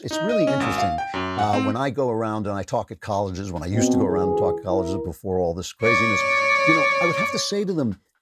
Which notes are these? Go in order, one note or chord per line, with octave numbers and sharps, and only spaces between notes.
D#4
D#5
C#4
G#1
F5
G5
F#2
F#5
C4
B2 C4
D2 E3 G#4
E4 A#4
C#5 D5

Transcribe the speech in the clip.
It's really interesting. Uh, when I go around and I talk at colleges, when I used to go around and talk at colleges before all this craziness, you know, I would have to say to them,